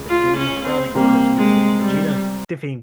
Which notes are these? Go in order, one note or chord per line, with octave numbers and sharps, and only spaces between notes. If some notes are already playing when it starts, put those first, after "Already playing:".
Already playing: C#2 C#3 G#3
F4
C#4
C4
C3 G3 A#3 C4 G4 A#4
G#3
G3